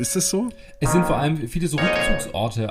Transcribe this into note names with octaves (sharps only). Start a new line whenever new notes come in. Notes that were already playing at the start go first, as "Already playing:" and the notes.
Already playing: C#5
F2 D#3 A#3 C#4
F2 F3 A#3 D#4 C#5
D#5
C#5